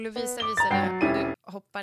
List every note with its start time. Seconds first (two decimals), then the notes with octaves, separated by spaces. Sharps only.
0.16 B3
0.40 D6 G7
0.57 A#5 A6
0.70 G2 F#4 G5 C7
0.83 F#3
1.01 F1 C#4 E4 G4 D#7